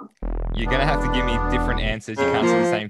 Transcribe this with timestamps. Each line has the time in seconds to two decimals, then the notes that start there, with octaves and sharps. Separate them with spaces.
0.22 E1
0.66 B3 D4
2.17 F2 C#3 G6
2.42 F3 A#3 C6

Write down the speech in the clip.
on. You're gonna have to give me different answers. You can't say the same